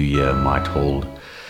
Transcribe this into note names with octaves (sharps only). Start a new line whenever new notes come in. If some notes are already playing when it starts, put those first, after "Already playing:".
F2 C#4 E4 E6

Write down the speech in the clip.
year might hold.